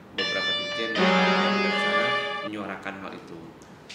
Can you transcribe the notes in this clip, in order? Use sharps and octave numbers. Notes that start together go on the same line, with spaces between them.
D5
F#3 G3 G#4 D#5
D5